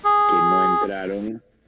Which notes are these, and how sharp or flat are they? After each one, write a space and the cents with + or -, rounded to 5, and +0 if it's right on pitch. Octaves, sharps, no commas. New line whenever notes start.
G#4 -5